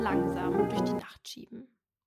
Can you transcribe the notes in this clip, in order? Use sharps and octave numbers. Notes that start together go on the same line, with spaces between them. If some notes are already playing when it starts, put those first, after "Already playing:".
Already playing: D#2 G4
C#3 F3
D#2
C#3 F3
G4
B1 G#4
B2 F#3 B3